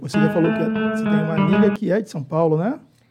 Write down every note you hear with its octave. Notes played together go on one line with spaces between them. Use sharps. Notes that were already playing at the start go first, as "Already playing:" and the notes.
G#3
A3
A3
G#3
G3
G#3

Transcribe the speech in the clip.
Você já falou que é, você tem uma amiga que é de São Paulo, né?